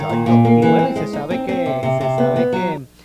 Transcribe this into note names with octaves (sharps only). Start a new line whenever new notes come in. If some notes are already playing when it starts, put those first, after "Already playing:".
Already playing: D#3
A#2
A#2
A#3
E3
C4
G#3
D#4
C4
C4
C3
C3
C3
B3
B3
F#3